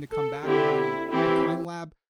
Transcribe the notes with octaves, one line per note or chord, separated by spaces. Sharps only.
A4
D3 C4 E4 G4
E4
E3 C4 E4 G4